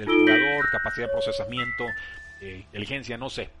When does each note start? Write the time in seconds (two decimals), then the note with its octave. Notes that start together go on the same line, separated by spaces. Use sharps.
0.06 D#4 F4 A4 E6 D7 G7
0.27 G6 A#6 B6 D7 F#7 G7
0.58 E6 F#6 G6 A#6
1.05 C#5
1.57 E6 B6 C7
1.88 A6